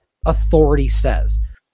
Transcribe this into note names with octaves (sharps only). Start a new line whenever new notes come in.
G#1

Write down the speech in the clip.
authority says.